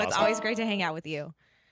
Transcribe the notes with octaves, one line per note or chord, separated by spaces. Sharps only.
A3 D#4 E5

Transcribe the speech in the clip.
It's, it's always great to hang out with you.